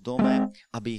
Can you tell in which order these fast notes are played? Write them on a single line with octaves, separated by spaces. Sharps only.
A3 G#3 C4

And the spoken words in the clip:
dome, aby